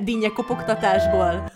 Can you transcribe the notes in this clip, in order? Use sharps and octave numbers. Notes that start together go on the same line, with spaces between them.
D6
C6
A5
E3 G5
E5 G5
E2
C6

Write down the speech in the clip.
dinnye kopogtatásból.